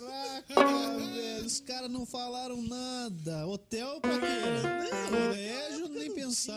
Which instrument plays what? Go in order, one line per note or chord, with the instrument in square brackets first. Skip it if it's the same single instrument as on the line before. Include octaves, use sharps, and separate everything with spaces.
[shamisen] C#4 B4 C#5
[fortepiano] B3
F4
A#3
F4
G3
A#3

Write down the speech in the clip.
Caraca, velho. Os caras não falaram nada. Hotel pra quê? não. Colégio, nem não pensar.